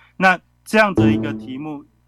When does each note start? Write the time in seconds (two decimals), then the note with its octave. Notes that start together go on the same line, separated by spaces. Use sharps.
0.97 A2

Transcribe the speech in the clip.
那这样的一个题目，